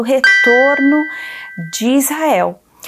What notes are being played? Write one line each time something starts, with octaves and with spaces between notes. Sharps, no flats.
G6 B6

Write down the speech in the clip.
retorno de Israel.